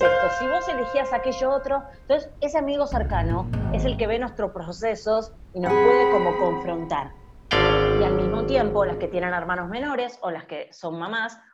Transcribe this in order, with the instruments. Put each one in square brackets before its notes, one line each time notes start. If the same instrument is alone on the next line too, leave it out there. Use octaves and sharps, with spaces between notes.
[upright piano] C5 F5 G6
[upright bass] C#2
G#1
A#2
G#1
[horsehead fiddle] C4 B5 [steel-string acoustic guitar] G#4 F#5
[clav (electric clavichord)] G#1 D3 C#4 D5 F5 G5